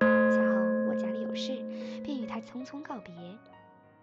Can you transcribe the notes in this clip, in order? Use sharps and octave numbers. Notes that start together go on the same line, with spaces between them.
A3 C5 G#6